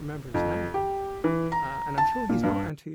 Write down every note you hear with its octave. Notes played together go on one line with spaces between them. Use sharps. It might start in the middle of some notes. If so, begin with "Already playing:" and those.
F2
G4
E3
A#5
A5
A#2
G2